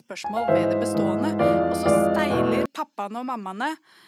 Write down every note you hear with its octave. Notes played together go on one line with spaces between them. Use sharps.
G#5
F5
G#2 E3 G#3 C5 E5
G#2 E3 G#3
F2 E3 G#3 D5 F5
F2 E3 G#3 D5 F5
E2 B2 A3